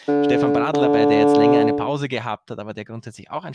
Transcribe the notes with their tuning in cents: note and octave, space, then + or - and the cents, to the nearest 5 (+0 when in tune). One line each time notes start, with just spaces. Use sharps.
D3 -30
D3 -20